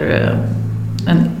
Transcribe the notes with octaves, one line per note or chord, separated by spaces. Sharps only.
A1 A2 F#3 B3